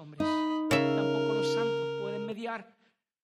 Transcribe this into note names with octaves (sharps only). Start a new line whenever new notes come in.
D#4 D#5 B5
C#3 A#4 E5